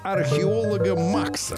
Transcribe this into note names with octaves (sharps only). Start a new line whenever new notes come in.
C#3 D5
C3
D3 A4
D#3
A2 D5
G2
G#2 D5
A2
G2 B4
F#5
D4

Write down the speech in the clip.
археолога Макса.